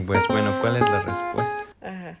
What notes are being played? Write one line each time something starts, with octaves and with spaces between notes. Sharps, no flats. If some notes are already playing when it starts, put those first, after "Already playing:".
A#4
C4
G#4
F4
G#4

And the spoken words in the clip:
pues bueno, ¿cuál es la respuesta Ajá.